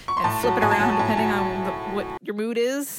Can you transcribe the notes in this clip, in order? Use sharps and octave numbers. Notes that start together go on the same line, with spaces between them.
C#6
C6
A2 A5
F#3
A2 G#5
A5
F#3 G#5
A2 A5
F#3 A5